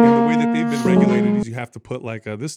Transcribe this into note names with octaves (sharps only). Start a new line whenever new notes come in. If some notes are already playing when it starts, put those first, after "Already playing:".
Already playing: A#3
F#3
G#3